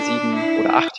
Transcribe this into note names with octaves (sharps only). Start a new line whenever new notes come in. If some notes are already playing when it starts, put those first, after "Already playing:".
Already playing: D4
E4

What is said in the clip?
sieben oder acht